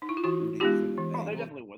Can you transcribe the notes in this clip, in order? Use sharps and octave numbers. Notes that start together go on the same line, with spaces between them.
D#4
E4
F4
E3 E4 F#4
G#3 B3 D#4 F4 G4
E3